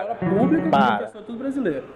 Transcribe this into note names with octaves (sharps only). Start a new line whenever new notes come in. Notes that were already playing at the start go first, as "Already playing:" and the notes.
F#3
E3
G#3
F#3
F#3
G#3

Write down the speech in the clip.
escola pública, Para. professor tudo brasileiro.